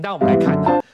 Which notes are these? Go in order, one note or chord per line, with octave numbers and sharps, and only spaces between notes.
F2 G#2 G3 E5 F5
E3 G3 B3
F#2 D3
D4 F4 C5 A5